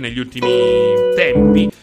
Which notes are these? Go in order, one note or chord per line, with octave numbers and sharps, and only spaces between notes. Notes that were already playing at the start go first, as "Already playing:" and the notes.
F#3 B4
C#2 G#2 D3